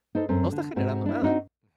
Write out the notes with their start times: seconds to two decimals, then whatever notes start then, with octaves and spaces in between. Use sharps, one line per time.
0.15 D#4 A4 C5
0.29 F#2 C4
0.52 D3
0.76 G#2 C4 F#4
1.06 D4 E4
1.22 C4 D4 D#4 F#4